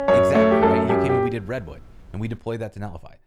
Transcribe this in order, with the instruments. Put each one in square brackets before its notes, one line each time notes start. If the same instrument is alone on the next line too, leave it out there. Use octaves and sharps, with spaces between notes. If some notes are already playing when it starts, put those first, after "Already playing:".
Already playing: [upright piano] C#4
F#2 C#5
A3 C#5
G4
F#2 A4
F#2 G4
G4